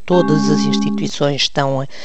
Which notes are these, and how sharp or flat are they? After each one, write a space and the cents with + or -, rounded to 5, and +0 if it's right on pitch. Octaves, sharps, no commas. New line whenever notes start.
G#3 +0 C#4 +0 G4 -5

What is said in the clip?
Todas as instituições estão a,